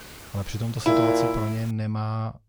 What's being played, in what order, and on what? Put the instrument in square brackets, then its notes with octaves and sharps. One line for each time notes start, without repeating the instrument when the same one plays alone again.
[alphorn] A#2 [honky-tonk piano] E4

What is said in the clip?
Ale přitom ta situace pro ně nemá